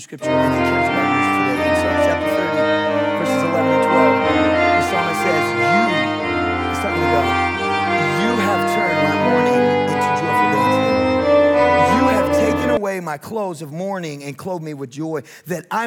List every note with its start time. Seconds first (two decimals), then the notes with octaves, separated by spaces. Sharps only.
0.22 F2 C3 D#3 D#4 D#5
0.56 F4 F5
0.89 G2 D3 G4 G5
1.56 F2 D3 D#4 D#5
1.90 D4 D5
2.23 G#2 D#3 D#4 D#5
2.56 D#4 D#5
2.89 G#2 D#3 D4 D5
3.23 C4 C5
3.56 G#2 D#3 C4 C5
3.89 C4 C5
4.23 F2 D3 D#4 D#5
4.56 F4 F5
4.89 G#2 D#3 G4 G5
5.23 F4 F5
5.56 G#2 D#3 F4 F5
5.89 D#4 D#5
6.22 F2 D3 F4 F5
6.56 G4 G5
6.89 F2 D#3 F4 F5
7.23 G4 G5
7.56 G2 D#3 G4 G5
7.89 F4 F5
8.23 G2 D#3
8.89 G2 D3 D#4 D#5
9.23 B3 B4
9.55 G2 D3 G#4
9.89 B3 B4
10.23 G#2 D#3 B3 B4
10.56 C4 C5
10.89 F2 D#3
11.23 D4 D5
11.56 F2 D3 B3 B4
11.89 C4 C5
12.22 F2 D#3 D4 D5